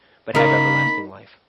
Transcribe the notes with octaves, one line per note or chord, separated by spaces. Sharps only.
C#3 A#3 D#4 A#4 B5